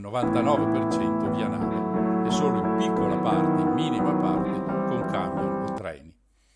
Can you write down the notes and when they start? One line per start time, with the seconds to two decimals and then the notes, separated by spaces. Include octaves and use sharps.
0.22 A2 E3 B3 E4
0.56 A2 E3 B3 E4
0.91 A2 E3 B3 E4
1.25 A2 E3 B3 E4
1.60 F#3 A3 E4
1.94 F#3 A3 E4
2.28 F#3 A3 E4
2.61 F#3 A3 E4
2.96 D#3 F#3 B3 E4
3.30 D#3 F#3 B3 E4
3.65 D#3 F#3 B3 E4
3.99 D#3 F#3 B3 E4
4.33 E3 G3 C4
4.67 E3 G3 C4
5.01 E3 G3 C4
5.36 E3 G3 C4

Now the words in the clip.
99% via nave, e solo in piccola parte, in minima parte, con camion o treni.